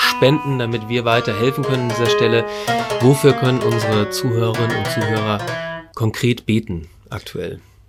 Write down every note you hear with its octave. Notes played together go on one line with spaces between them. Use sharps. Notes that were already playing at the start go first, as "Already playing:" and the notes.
Already playing: B3
A#3
G#3
A3
G#3
G#3
A#3
A3
G#3
A3
A#3
A3
G#3
G#3
G3
F#3
E3
D#3
E3
D#3
E3
F3
E3